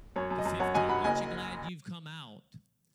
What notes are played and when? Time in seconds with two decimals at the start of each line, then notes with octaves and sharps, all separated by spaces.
0.16 F#2 C#5
0.30 F#2
0.38 D#5
0.45 F#2
0.60 F#2 C#5 F#5
0.74 F#2 D#5 G#5
0.89 F#3 F#5 B5
1.04 F#1 D#5 G#5